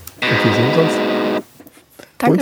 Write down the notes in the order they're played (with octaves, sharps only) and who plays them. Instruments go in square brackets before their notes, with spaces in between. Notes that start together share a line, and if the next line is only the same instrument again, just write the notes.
[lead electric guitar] G#2 B2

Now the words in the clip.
Und wir sind umsonst. Danke.